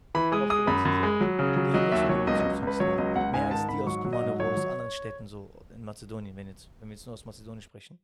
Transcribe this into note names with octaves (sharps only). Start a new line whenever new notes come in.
E3 B5
G#3 D#6
G#3 D#6
F#2 B5
F#2
G#3
F#3
C#3
F#3
F#3 D#5
D#2 E5
F#3 C#5
C#2 D#5
D#5
C#2
C#2 B4
F#3 C#5
C#2 D#5
C#2 F#5
G#2 G#5
D#3 A5
G#2 B5
F#3 C#6
F#3
D#5
G#2
F#3 C#5
F#3